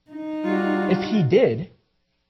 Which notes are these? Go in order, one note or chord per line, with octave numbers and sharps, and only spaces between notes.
D#4
G3 F4 F#4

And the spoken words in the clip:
If He did,